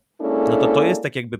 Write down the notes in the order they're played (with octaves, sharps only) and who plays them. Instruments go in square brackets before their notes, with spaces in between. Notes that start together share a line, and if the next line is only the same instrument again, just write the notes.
[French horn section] G#3 A#3 C#4 D4 E4 A4